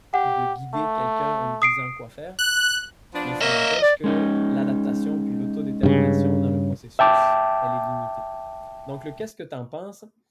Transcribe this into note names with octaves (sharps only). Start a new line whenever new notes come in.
G4 F#5
A3
D#6 C7 D7
F#6
F3 B3 D4
A#3 C#4 A#4 D#5 E5
D5
G#3 C#4 D#4
G2 C#3
E5 G5 A5 D6